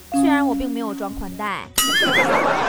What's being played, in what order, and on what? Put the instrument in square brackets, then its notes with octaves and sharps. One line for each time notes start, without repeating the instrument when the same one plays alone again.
[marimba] C#4 F5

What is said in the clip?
虽然我并没有装宽带。”